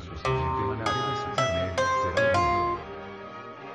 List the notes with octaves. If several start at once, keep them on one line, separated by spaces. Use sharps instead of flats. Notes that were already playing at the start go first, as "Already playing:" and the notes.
C3
G#4
E5
C5
C#4
F4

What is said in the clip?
su simiente manare de su carne, será inmundo.